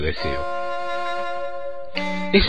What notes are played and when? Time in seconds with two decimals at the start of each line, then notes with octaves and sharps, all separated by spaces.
0.17 F4 C#5
1.95 F#3 D4